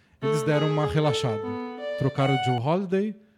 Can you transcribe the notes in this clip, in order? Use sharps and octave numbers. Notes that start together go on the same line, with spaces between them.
A3
G#4
A4
B3
D5
F#5